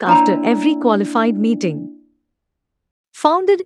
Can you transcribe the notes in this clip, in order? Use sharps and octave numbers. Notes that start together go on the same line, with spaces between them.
A#3 D4 E4 C#5 A#5 B5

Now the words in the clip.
after every qualified meeting. Founded